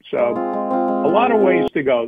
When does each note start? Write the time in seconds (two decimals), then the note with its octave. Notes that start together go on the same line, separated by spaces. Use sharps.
0.18 G#3
0.36 C4 F4
0.53 G#3
0.71 C4 F4
0.88 G#3
1.06 C4 F4
1.23 G#3
1.41 C4 F4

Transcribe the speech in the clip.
So a lot of ways to go.